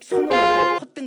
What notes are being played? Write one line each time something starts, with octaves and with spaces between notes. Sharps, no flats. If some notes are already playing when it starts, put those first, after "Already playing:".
F#4 A#4
F4 G#4 C5
G#4 C5